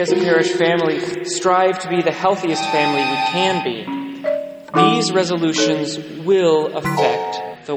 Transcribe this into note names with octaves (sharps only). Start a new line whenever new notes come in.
F4 F#4 A#4
G5 A5 D#6
C#4
D5 D#5
E3 D4 E4 A4 F#5 D6
D#4 A4 C#5
D3 F#3 E4 C6 F#6 B6
A4 C5 D#5 F#5 G#5 A#5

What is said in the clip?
as a parish family strive to be the healthiest family we can be, these resolutions will affect the